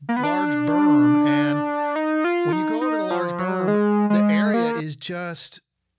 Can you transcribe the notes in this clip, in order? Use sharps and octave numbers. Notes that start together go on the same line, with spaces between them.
A#3
B3
D4
D#4
F4
D#4
D#4
F3
F#3
G#3
G#3
A#3